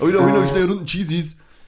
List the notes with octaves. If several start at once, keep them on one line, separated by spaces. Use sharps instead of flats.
C#3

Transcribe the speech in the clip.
Aber da hol ich noch schnell Runden Cheesies.